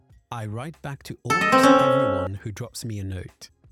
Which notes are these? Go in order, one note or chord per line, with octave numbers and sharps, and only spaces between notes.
A4
D#5
C4
C#4